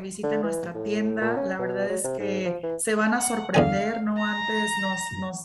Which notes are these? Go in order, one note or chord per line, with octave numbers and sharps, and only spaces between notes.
D3
E3
A2
A#2
C#4
B2
F#3
C3
G#2
F3
E3
F#5
E2 D3 F5 G#5
A#5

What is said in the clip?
visiten nuestra tienda. La verdad es que se van a sorprender, ¿no? Antes nos, nos